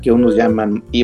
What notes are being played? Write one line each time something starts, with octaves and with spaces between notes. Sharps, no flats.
B4
B4